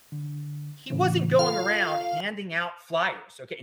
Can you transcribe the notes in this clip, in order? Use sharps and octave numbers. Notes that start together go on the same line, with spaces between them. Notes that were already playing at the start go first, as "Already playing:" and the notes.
D3
A2 C#3 E3
F4 A4 F5